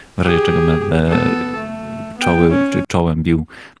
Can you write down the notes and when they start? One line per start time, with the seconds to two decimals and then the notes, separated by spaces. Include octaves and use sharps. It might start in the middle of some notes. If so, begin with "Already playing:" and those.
0.24 G4 G#4
1.08 B3 A4
1.58 A3
2.18 B3 G5
2.50 C#4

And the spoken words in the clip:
w razie czego będę e, czoły, czy czołem bił